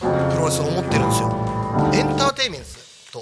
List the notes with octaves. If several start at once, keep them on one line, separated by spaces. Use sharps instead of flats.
F2 C#3 F#3
A#1 A2 E3 G3
D2 D3 G3 A#3 D#4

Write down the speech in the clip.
プロレスを思ってるんですよ。エンターテインメント。